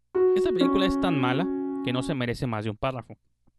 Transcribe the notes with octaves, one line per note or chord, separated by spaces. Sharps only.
F#4
C#4